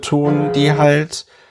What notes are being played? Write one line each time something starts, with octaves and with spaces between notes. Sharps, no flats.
F3 F#3 G#4 B4 F5
G5
C#4
D#3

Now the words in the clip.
tun, die halt